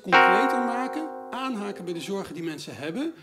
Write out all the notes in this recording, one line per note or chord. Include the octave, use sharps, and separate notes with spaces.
C4 F#4 A#4